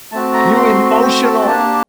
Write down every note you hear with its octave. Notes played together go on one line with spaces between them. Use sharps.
A3 C4 F#4 A5
A#5
A#5
C6
G5
A5
A#3 D4 G4 A5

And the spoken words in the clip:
you emotional,